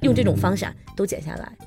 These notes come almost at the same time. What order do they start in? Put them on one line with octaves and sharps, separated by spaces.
D#3 B2 G2